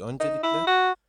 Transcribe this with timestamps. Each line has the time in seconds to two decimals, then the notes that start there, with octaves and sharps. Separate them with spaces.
0.20 D#4
0.43 E4
0.67 F#4